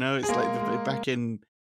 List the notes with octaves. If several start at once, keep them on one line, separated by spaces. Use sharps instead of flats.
G#4
G#3 A#3 A#4
G#3